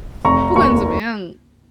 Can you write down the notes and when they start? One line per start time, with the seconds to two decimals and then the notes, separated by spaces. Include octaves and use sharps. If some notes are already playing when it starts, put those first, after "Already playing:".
0.25 F1 A#5 C#6
0.55 D#2 A#5 C#6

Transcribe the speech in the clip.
不管怎么样，